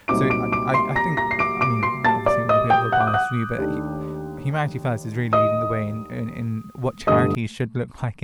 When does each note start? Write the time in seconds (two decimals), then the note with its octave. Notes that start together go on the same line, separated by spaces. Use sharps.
0.08 C2 A#2 F#3 C4 D#4 D6 D7
0.30 D6 D7
0.52 D6 D7
0.74 C6 C7
0.96 A#5 A#6
1.17 A#5 A#6
1.31 C7
1.39 D6 D7
1.61 D6 D7
1.83 C6 C7
2.05 A5 A6
2.26 D5 D6
2.49 D#5 D#6
2.70 G5 G6
2.92 F#5 F#6
3.01 D6
3.07 D#6
3.14 F#5 F#6
3.58 D#2 D#3 A3 D4
5.33 D#5 D#6
7.07 G1 G2 D3 A3 D#5 D#6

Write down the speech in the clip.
So I, I, I think I mean obviously we're a bit of a biased view, but he, Humanity First is really leading the way in, in, in what charities should look like